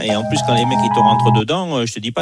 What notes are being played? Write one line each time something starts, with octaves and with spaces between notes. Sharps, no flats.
G#3 D#5 G5
B2
E5 G#5
B2
G5 A#5
G#3
G#3 G#5 B5
B2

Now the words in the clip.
Et en plus quand les mecs ils te rentrent dedans, euh, je te dis pas.